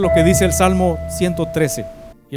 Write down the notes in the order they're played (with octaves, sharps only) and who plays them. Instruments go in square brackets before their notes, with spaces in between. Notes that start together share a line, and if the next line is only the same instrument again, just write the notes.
[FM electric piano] D#2 C3 E3 [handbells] E5